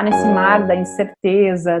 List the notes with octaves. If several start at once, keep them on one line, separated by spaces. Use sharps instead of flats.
F#2 G#5